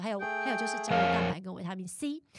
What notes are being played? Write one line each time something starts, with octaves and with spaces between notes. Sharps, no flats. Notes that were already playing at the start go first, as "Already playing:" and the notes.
A3 G#4 G5
F3 A#4 C#5 F5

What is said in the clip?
还有还有就是胶原蛋白跟维他命 C，